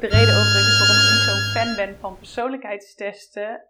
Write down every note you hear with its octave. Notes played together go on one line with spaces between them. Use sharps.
G#2 F6 G#6